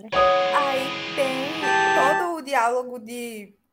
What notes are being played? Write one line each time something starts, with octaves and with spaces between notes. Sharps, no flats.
E3 G#3 C#5 F#5 D#6
G4 A5